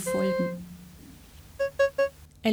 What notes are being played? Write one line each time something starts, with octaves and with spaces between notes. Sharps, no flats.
C5
C#5
C#5
C#5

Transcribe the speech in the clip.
Folgen. Er